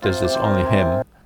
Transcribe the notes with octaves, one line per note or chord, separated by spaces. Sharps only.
C3 F4
G4
C3 C5
A#4
C3
G#5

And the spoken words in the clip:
There's just only him,